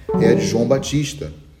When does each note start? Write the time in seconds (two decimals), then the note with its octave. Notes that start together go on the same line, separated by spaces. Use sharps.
0.09 A4
0.14 F#3
0.19 D#3
0.24 G3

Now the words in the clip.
é a de João Batista.